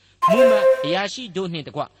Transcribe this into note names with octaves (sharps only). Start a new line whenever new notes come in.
C6
E5
C5